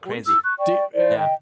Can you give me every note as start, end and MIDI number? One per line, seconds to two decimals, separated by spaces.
0.24 0.38 64
0.24 0.38 88
0.43 0.54 85
0.43 0.54 90
0.59 0.83 74
0.59 0.83 79
0.59 0.83 85
0.94 1.16 64
0.94 1.16 72
0.94 1.16 74
1.18 1.34 75
1.18 1.34 79